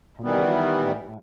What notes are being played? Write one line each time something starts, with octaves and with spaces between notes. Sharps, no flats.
D#3 E3 G3 B3